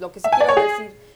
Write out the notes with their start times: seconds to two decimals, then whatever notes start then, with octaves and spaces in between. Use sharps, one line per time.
0.24 E5
0.32 G#5
0.41 D5
0.49 C#5
0.57 G#4